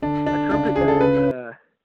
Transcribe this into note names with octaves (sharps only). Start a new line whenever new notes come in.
D3 D4
D3 D4
C#3 D4
C#2 G#4
A4
C#3 B4